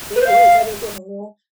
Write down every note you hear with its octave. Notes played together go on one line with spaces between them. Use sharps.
B4
C5
F5